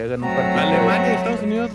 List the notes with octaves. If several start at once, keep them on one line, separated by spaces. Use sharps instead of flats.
F#3 A3 C4 F#4 A#5